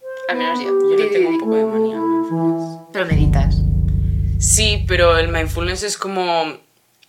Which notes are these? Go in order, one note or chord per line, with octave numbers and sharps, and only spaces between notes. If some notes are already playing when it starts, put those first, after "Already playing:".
C5
B3
G4
E4
A3
A3
E4
E3
F#1 C2 D3 F3